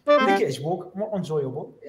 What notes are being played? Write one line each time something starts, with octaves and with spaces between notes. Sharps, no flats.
D4 D5
C4 C5
G3 G4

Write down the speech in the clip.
اللي كيعجبوك more enjoyable